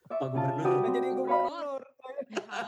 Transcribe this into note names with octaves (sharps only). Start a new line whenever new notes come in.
D5 E5 C#6
C#3 F4 A5
F#4 G4 B4 D5 G5 D#6
C4
B4 C#5 F5 B5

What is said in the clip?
Pak Gubernur Udah jadi Gubernur.